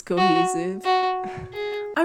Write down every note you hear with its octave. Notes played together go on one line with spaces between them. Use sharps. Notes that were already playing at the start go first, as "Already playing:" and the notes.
F#4
F#4
G#4